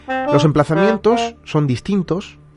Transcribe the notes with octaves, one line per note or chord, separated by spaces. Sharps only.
C4
D4
G3
A#3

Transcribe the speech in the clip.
Los emplazamientos son distintos.